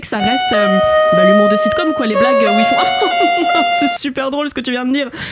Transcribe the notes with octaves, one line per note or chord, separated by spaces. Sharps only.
F#5
D#5
C#5
F5
F#5
F5
F5